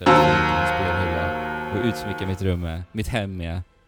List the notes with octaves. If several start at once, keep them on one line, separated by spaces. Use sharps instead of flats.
D#2 F#3 C5 A5 A#5 E6